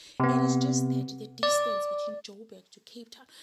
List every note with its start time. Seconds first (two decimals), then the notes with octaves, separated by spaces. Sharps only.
0.20 C3 B3
1.43 D5